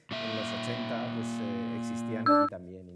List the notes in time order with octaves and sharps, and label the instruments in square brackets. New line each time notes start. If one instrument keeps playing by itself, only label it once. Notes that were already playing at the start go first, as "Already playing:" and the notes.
[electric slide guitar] A#2 A#3 E5
[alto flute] D4 [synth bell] E6